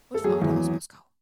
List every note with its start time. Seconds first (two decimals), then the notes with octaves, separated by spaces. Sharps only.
0.14 A4
0.24 F#3 G#4
0.42 E2